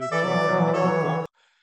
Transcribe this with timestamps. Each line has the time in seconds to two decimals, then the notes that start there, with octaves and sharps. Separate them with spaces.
0.01 E5
0.11 E3 A4 D5
0.24 F#3
0.36 E3
0.49 F#3
0.61 E3
0.73 F#3 E4 A4 C#5
0.86 E3
1.03 D3
1.10 E3